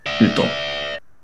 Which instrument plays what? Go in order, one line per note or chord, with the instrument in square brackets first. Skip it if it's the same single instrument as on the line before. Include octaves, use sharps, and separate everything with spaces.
[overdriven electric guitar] D5 E5